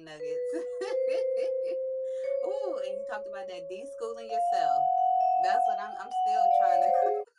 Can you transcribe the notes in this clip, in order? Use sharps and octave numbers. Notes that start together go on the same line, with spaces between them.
B4
C5
C#5
F5
F#5
F#5
F#5
E5
F5
G5
G5
F#5
F5
D5
C#5
C5
G#4